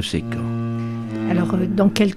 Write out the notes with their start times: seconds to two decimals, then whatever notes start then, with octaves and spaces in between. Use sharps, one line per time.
0.17 A#2
1.07 A2